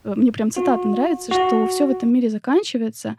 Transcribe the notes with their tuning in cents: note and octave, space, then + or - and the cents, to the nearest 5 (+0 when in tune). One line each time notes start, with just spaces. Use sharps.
F#4 -40
F#4 +0